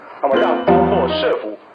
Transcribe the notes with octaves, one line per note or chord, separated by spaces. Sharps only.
A#3 C4 F4 B4 F#7
E2 F3 G3 B3
D#4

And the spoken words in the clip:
那么让包括社服、